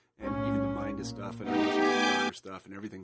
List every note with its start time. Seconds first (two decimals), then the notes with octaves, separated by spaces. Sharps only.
0.21 B1 A2 C#4
0.98 A#2
1.43 A3 B3 D#4 G4
1.75 G4 G#5 D6 G6